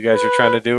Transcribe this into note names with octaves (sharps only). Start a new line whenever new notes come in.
B4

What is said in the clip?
guys are trying to do,